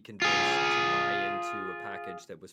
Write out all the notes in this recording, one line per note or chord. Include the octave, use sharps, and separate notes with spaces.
F4 G#4